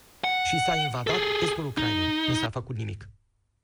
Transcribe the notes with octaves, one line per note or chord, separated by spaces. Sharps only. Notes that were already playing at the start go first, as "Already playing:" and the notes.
F#5
G#4 A4
D#4